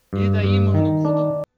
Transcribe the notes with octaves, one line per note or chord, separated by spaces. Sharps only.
G2
G2
D#3
D4